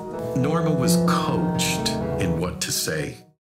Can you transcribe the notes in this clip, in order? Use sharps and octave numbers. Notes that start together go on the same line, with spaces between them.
E3 A3
F2
F2
F3
C3 D#3
F2
C3
A3
C#3 E3